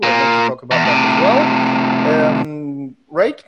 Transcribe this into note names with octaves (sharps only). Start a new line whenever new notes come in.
A#2 A#3
E2
A2 C3